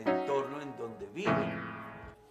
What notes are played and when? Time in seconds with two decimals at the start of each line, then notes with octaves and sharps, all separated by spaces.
0.06 F#3 C#4 D#4 F#4 C#5 E5
1.25 F2 A2 C#3 E3 G#3 A3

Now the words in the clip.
entorno en donde viven.